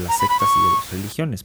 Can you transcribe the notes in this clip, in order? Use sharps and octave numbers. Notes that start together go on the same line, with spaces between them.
A#5
B5
B5
C#6